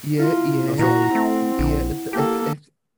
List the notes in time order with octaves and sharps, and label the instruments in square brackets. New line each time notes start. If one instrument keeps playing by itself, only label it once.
[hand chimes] E4 [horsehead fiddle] F4
[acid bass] A#2 [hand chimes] E4 F#5 [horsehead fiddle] F#4 A#5
[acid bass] A3 [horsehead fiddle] C4
[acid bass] A#1
[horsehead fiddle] A#3 A4 [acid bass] G4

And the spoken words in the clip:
Y es, y No es, sé. y es, es- es-